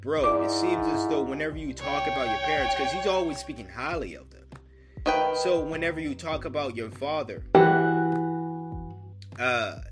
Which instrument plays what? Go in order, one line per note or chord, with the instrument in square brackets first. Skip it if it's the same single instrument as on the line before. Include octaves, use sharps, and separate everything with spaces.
[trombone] G#2 [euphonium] E4 [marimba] D5 D6
[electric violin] C#5 G5
[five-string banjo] D#3 B4 G5
[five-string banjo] E3 F#4 [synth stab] G4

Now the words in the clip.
bro, it seems as though whenever you talk about your parents, because he's always speaking highly of them. So whenever you talk about your father, uh,